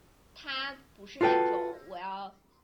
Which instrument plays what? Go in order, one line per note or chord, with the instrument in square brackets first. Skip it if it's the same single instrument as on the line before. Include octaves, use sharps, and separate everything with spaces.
[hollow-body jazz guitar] F4 F#4 A4 B4 G5